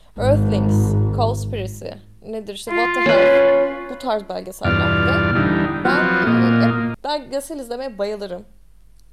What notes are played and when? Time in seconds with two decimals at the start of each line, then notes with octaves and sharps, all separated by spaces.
0.19 G#1
2.70 F4
3.06 C#4 B4
4.65 E2 G2 B2 F4 D5 F6
5.35 D3 E3 G3 D#4
5.85 F3 F#3 B3 C4 F4 F#4
6.27 A#2 A#3 F4 D#5